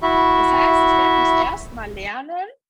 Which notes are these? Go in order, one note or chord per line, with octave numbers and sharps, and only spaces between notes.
E4 F#4 E5